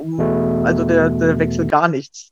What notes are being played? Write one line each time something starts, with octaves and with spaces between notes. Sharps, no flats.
E2 B2 A3